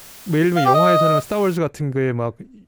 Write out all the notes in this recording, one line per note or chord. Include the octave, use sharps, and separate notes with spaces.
F5
G4
D#5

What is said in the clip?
뭐 예를 들면 영화에서는 스타워즈 같은 거에 막